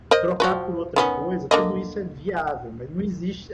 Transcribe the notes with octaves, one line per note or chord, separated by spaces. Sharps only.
A#4 C5 D#5
F3 F#4 B4
D#3 B3 C#4
D3 A#3 D#5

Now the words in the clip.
trocar por outra coisa, tudo isso é viável, mas não existe.